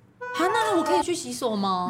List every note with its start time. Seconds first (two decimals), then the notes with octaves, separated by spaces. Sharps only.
0.21 B4
0.35 C#6
0.48 A5
0.62 D#5
0.86 D4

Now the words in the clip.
好，那我可以去洗手吗？